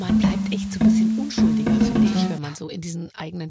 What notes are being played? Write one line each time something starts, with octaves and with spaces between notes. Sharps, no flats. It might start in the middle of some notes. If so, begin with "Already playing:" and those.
A3
G3
A3
A3
A3
A#3
A3
G3
F#3